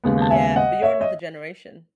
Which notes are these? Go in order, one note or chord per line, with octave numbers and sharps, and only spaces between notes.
D#2 C#3 G#3 B3
A5
E5 G#5
D#5 F#5
C#5 E5
D#5